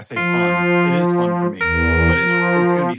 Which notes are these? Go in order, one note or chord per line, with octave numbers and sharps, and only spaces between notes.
F3 F4
E2 A#4
F3